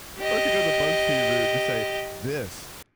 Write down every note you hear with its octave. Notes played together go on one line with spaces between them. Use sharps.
G4 D#5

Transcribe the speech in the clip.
Or it could go the BuzzFeed route and just say this,